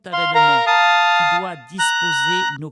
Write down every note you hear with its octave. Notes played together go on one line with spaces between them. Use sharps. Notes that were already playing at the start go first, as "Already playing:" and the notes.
F5 C6
A#4 F5 A#5
F5 A5 D#6
A#5 F#6